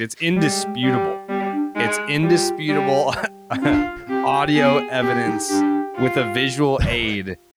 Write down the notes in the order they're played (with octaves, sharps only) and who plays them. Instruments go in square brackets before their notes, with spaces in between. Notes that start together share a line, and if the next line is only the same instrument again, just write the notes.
[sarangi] G3 [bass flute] G#3
[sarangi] G3
[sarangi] G3 [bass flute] B3
[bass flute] D4
[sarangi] G#3 [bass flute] D#4
[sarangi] G3 [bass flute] F4
[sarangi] G3
[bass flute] C4
[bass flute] D4 [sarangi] F4
[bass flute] C4 [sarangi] G4
[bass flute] B3 [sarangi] G#4
[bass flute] B3 [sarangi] G4
[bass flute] D#4
[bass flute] D4 [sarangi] G4
[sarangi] F4